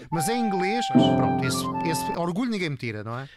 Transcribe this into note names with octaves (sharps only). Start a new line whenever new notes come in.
A5
G5
G1 F2 C3
F6
D6
C6
A5